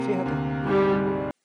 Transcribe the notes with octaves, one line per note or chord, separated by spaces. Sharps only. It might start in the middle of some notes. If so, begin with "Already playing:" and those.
Already playing: C3 A#3
D2
G#2 G3
G3